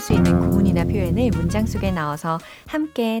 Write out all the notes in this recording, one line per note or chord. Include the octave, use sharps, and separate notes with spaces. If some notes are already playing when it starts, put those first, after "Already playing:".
D#1 F2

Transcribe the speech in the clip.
수 있는 구문이나 표현을 문장 속에 넣어서 함께